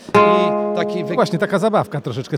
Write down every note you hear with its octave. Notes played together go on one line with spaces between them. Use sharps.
G#3 F4